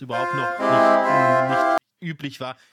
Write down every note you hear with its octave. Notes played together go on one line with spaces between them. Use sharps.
F4 C5 F5
G#3 C4 E4 G4
C4 F4 C5 E5
E4 G4 C5 F5